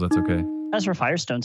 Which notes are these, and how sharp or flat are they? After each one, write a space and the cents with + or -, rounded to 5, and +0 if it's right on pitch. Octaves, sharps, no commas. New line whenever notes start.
D#4 -10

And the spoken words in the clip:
that's okay. Ezra Firestone's